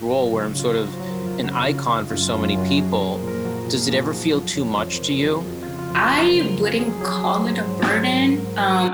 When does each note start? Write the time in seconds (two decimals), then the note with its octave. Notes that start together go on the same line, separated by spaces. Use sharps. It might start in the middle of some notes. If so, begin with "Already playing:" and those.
Already playing: G#2
0.10 F#3 F#4
0.27 F4
0.33 C#3
0.44 D#4
0.55 C#3
0.60 F4
0.77 F#3 F#4
0.94 C5
1.00 F#3
1.10 A#4
1.21 F2
1.27 F4
1.44 C#3 F#4
1.66 C#3 F4
1.88 F#2 D#4
2.10 F#2 F4
2.27 F4
2.33 F#2
2.45 F4
2.56 F#2
2.61 F#4
2.78 F3 G#4
2.95 A#4
3.01 A#2
3.12 C5
3.23 A#2 A#4
3.44 F3 F#4
3.61 F4
3.66 A#2
3.78 G#4
3.89 F3 F#4
4.11 F#3 D#4
4.34 F2 F4
4.56 F2 C#5
4.78 F2 C5
4.95 A#4
5.01 C#3
5.12 G#4
5.23 F2
5.29 F#4
5.45 F2 F4
5.62 C#3 F4
5.79 F4
5.90 F2 F#4
6.13 F#3 C5
6.29 A#4
6.34 C#3
6.46 G#4
6.56 F2
6.63 F4
6.79 F#3 G#4
7.01 F#3 G#4
7.24 F#3 C5
7.45 G#2 C5
7.68 G#2 C#5
7.90 F#3 C5
8.13 G#2 A#4
8.29 A#4
8.35 G#2
8.47 C5
8.57 F3
8.63 C5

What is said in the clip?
role where I'm sort of an icon for so many people. Does it ever feel too much to you? I wouldn't call it a burden. Um,